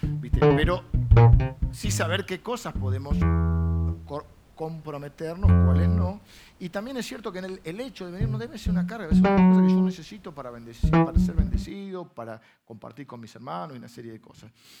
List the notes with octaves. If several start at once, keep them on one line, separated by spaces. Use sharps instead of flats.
D3
C#3
D3
C#3
C3
B2
A2
A#2
C#3
C3
C3
G#2
G2
F2
E2
F#2
F2
C3
F3
F#3
G3
F#3
D#3
E3
F#3
G3
G3